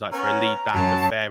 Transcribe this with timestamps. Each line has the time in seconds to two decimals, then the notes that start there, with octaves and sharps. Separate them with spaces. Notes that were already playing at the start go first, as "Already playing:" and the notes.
0.12 B3 C#4 A#5
0.74 F#2 F#3 A5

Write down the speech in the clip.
like for a lead back a fair